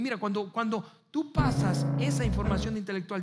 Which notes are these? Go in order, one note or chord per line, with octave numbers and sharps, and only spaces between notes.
D1 B2 D#3 C4
C#3 E3 A3
B1
C#2 G#3 A3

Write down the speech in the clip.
mira, cuando, cuando tú pasas esa información intelectual